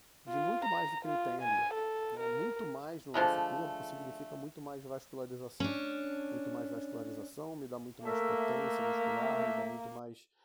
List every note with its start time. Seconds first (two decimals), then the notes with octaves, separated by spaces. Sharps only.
0.28 F4
0.65 A#5
1.05 F4
1.42 G#5
1.74 A4
2.19 A#4
3.14 D3 F3 G#3 A3
5.60 C#4 D4
8.05 A3 A#3 A#4 E5